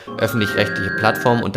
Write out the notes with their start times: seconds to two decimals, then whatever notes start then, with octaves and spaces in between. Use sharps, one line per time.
0.07 A#2 G#3 C4 C#6
0.18 D#6
0.27 F6
0.38 G6
0.48 C2 C3 F3 G#3 C#4 A#6
0.68 G#6
0.89 D#3 G3 C4 D#4 G6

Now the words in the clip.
öffentlich-rechtliche Plattform. Und